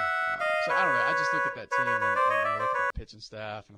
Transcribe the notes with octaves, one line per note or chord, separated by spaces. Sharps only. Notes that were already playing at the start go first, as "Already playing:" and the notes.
Already playing: E5 F#5
D#5 F5
B4 C#5
B4 C#5
B4 C#5
B4 C#5
C5 D5
C#5 D#5
D5 E5
C5 D5
B4 C#5